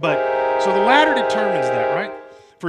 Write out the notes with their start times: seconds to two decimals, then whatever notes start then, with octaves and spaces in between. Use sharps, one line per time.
0.03 D#4 G4 G#4 A#4 C5 E5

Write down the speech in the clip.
but so the ladder determines that, right? For